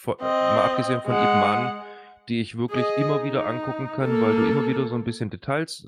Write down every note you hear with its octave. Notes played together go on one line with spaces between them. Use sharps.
C4 D#5
G#3 F#5
G#4 D#5
D#4
A#3 A4